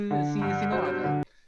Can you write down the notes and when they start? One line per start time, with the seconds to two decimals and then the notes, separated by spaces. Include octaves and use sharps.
0.11 D3
0.42 G2
0.72 F#3 C5
1.04 D3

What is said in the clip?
assim assinalável.